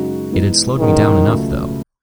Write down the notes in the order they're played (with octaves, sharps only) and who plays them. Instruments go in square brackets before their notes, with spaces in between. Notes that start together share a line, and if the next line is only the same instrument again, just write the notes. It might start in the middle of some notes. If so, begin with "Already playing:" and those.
Already playing: [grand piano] F#2 C#3 G#3 D#4 F#4
G#2 E3 B3 D#4
[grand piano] E2 B2 G#3 C#4 G#4 [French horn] D#3
[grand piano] C#2 C#3 F#3 A3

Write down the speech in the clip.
It had slowed me down enough though.